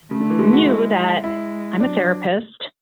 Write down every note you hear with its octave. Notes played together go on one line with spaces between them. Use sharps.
C#3 A3
D3
E3
G#3
F#4
G#3 E4
G#3 E4
F#3 D4